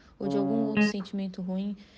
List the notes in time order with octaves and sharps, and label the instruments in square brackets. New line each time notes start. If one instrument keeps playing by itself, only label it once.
[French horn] C#3
[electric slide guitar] G#3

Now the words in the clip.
ou de algum outro sentimento ruim,